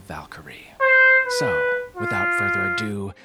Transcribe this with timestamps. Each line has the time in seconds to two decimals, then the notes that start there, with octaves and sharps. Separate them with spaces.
0.81 C5
1.27 B4
1.96 F4